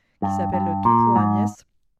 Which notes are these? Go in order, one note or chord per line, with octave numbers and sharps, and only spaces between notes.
G2
G2
A#2
G#2